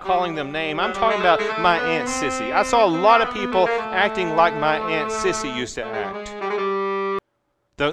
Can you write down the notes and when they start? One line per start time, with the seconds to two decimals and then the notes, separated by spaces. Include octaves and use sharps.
0.05 G3
0.33 G3
0.82 F#3
0.94 G3
1.08 G#3
1.20 A3
1.39 G#3
1.48 A3
1.77 B3
2.07 C4
2.93 C4
3.08 C4
3.23 B3
3.37 B3
3.51 A3
3.65 A#3
3.78 A3
5.83 A3
5.93 G#3
6.02 G3
6.12 G#3
6.41 G3
6.50 G#3
6.58 G3